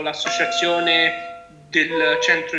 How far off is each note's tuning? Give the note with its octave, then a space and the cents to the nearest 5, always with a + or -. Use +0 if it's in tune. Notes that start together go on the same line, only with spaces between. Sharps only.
B3 +20 F5 -25
B4 -5 B5 -35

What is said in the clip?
l'associazione del centro